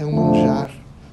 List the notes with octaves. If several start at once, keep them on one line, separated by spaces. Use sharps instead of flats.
F2 D3 F3 A3